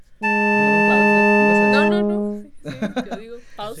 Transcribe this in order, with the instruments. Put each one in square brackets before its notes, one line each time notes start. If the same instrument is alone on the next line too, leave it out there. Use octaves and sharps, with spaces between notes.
[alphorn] G#3 [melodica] A5